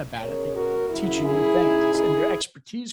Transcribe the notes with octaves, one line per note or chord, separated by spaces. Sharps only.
B2 G#3 C#4 A#4 C#5
F#4 A#4
F#2 C#3 F#3 E4
E4 G#4
C#3 G#3 D#4
E4 G#4